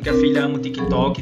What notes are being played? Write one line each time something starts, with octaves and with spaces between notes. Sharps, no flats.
C4 D4 A#4 B4
F3 F#3 B3 C#4 G#4 A4